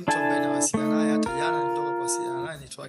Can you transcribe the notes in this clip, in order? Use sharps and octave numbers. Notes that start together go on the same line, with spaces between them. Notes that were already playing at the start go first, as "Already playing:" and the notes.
D4 E4 A4 G#5 A5
A3 D#4
F4 A#4